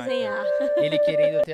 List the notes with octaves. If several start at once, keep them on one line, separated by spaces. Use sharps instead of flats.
C5
D5